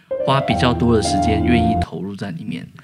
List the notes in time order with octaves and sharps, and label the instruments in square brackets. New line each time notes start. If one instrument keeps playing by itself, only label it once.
[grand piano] C5
D5
E5
F5
E2 G5
F3
E2
D3 F5
E2
F3
F1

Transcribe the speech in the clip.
花比较多的时间，愿意投入在里面。